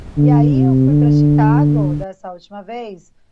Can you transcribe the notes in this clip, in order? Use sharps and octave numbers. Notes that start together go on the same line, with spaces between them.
D3
C3
D3